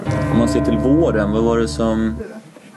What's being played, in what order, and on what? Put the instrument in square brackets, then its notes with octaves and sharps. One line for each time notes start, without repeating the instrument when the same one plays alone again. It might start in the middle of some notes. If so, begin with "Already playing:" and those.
[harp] D2 G#2 C3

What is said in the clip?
Om man ser till våren, vad var det som...